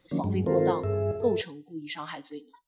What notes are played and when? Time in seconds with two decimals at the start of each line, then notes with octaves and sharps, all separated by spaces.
0.11 D#3 F3 F#3 A#3 C#4 D4
0.24 G2 F#3 G#3
0.46 D#3 C4 F4 A4 A#4 C5
0.84 G2 G#4 E5
1.20 A4